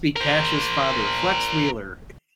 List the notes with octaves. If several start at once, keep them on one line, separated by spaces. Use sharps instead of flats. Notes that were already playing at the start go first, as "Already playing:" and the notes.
A#4 C5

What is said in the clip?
be Cash's father, Flex Wheeler.